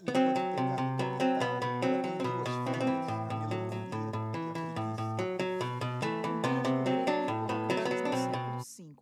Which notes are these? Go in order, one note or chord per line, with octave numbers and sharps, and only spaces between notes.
B3
F#3 C4
F#3
C3
C3
F#3 B3
F#3 C4
B2 B3
B2 B3
F#3 C4
F#3
C4
B2 B3
B2
E3 C4
B3
C4
E3
A2
A2
F#3
F#3
A2
A2
E3
E3
A2
A2
F#3
F#3
B2
B2
E3 A3
E3
C3 B3
C3
F#3 C4
F#3 D4
A2
A2 B3
F#3 B3
A3
B3
F#3
D4
B2 C4
B2